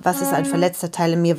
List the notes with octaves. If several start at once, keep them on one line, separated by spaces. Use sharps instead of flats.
C#4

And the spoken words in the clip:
Was ist ein verletzter Teil in mir?